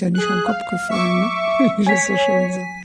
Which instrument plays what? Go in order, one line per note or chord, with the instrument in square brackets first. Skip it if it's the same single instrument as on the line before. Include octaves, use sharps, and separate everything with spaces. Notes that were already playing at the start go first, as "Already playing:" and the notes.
[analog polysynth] G#4 F#6
F5
E5 C#6 D6
[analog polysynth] C#5 [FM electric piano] G#5 B6